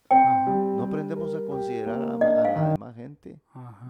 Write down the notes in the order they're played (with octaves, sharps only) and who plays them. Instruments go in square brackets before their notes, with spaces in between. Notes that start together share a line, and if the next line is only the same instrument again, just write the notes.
[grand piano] C4 [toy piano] G5
[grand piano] G3
G3
A#4
G4
A#3
[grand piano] D4 [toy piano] D#5
[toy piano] F5
[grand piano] D#3